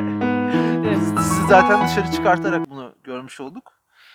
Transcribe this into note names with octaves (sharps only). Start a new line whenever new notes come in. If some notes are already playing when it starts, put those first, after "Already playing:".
Already playing: G#2
B3
E3
G#2
E2 E6
C#6
B3 B5
G#5 C#6
G#5
E2 F#5 B5
E3
E3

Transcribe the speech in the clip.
Bir de Sizi zaten dışarı çıkartarak bunu görmüş olduk.